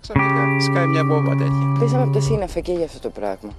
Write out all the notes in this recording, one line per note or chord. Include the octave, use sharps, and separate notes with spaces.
C#3 G4